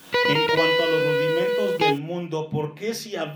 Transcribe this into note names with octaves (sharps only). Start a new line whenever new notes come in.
B4
B4
A#4
A#4
B4
G#4